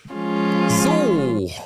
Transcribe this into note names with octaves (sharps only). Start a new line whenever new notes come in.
F3 G#3 C#4 F4